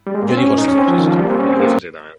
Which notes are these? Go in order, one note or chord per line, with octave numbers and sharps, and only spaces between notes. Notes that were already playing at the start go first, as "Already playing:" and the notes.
G3
G#3
A#3
C4
C#4
D#4
C#4
C4
F3
D#3
F3
G3
A#3
C4
C#4
C4
A#3